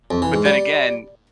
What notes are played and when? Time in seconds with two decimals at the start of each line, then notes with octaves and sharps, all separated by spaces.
0.11 F2
0.22 E3
0.34 G#2
0.45 G3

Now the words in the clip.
But then again,